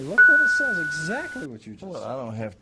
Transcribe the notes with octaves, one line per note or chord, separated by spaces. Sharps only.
F#6